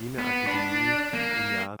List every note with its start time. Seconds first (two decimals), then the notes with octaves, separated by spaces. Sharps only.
0.19 B3
0.47 D4
1.13 A#3